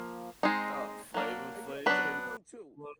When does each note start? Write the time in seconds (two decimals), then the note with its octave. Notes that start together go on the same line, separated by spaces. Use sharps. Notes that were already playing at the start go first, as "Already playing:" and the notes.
Already playing: F3 A#3
0.43 G#3 C4 D#4
1.14 F#3 A#3 D4
1.86 F#3 B3 D4 B4